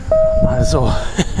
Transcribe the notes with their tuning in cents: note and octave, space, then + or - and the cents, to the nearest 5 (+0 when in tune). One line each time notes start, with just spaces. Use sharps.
D#5 +35